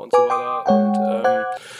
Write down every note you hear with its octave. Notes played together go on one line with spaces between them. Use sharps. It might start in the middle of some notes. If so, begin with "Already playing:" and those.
B4 G#5 D6
G5 C6 D6 D#6
G#3 C#5 F#5 G5
C5 F#5 D6 F#6 G#6